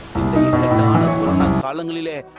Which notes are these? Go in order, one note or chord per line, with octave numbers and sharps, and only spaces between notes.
C2
D#4
B2
A2
E3
C#5
F#2
C2